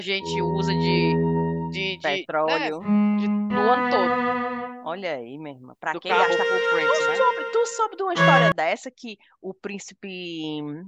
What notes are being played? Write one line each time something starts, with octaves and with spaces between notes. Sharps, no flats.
E2 A#5
G#3
B3
A#4 C5
E3 C#5